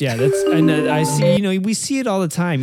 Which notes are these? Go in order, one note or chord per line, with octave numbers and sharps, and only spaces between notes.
G4
D5
D#4
C4
A#4
A5
D3
C5